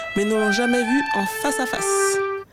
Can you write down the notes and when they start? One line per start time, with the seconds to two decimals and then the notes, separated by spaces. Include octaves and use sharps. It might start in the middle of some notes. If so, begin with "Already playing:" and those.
Already playing: E5
0.37 G5
0.84 A5
1.30 A4
1.76 G4